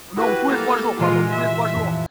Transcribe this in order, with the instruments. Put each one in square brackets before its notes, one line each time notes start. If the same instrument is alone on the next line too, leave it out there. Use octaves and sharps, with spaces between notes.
[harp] E4 G4 [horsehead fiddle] F#4 B4
[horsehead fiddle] A#3 A4
[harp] A#2 E3 C6 [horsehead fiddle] G#3 F4
[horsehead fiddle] E5
[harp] F2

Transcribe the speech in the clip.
Non, tous les trois jours, pardon, tous les trois jours.